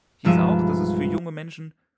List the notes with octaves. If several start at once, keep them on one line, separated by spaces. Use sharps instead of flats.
B1 G2 F3 G#3 E5 D#7